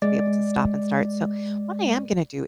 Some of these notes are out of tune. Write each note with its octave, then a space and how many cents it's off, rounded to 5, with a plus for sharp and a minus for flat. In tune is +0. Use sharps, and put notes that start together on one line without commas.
G#3 +0 D5 +0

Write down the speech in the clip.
to be able to stop and start. So, what I am going to do